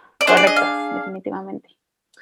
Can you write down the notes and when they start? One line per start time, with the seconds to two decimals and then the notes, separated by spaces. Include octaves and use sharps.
0.21 D5
0.27 D4 G#4 C5
0.37 D5
0.47 D#5
0.56 F5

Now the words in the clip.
correctas, definitivamente.